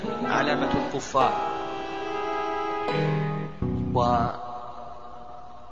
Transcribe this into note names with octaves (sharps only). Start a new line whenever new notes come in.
G#3 A#3 A4
B3 G#4 E5 G5
D4 E4 F4 G#4 A4 D#5
B3 C4 F#4
B3 C#4 D#4 B4 D#5
D4
G#3 E4 G4 A#4 E5
G#4
C3 D#3 G3 B4
D#1 F#2 B2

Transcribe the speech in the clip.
علامة الكفار. و